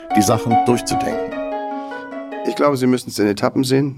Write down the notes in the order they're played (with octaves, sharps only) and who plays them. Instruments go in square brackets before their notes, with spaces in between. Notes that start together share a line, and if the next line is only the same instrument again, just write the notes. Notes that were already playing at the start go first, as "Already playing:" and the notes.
Already playing: [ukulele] E4
C#4 F#5
A#4
C#4 F#5
E4
C#4 F#5
A#4 E5
C#4 D#5
G#4
C#4
B4
C#4 E5
G#4 D#5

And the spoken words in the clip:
die Sachen durchzudenken. Ich glaube, Sie müssen es in Etappen sehen.